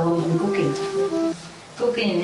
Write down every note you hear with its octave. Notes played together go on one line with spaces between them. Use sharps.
F4
G4
F4
G4
E4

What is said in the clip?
home and cook cooking. Cooking